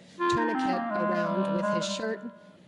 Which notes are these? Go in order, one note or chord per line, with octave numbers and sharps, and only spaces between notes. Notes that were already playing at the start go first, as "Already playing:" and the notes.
F4
D#4
C4
A#3
G#3
G#3
G3
G#3
G3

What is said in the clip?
tourniquet around with his shirt,